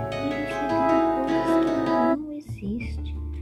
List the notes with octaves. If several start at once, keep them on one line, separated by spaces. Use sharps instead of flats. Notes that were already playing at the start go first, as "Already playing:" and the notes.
Already playing: C#3 F#3 A3 C#5
D#5 F#5
C#5 E5
G#4 C5
E4 G#4
D#4 F#4
C3 E3 A3 C#4 E4
D#4 F#4
D#4 F#4
C#4 E4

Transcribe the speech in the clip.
vive enxergando coisas que não existem.